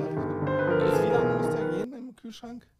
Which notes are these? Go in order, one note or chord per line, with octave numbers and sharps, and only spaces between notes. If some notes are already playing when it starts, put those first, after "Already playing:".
Already playing: D#3 G4
G1
D3 C5
B4
F3 A#4
A4
E3 G#4
A#4
B1
D#3 A#4
B4